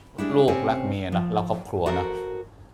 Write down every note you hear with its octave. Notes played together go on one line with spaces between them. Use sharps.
G3 G#3 D4 E4
C3 C4 C#4 G4 G5 G#5
F3
F#4 A4 A#4 C5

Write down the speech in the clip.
ลูกรักเมียนะรักครอบครัวนะ